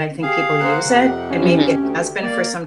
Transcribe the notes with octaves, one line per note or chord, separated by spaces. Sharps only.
G4 G#4 F5
A#3 C5 F#5
F2 C3 G4
C#4
D2
A#3 D5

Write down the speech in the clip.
I think people use it. And maybe mm-hmm. it has been for some